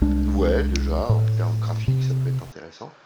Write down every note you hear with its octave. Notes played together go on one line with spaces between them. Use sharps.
C2 G#3 D4
A2
C3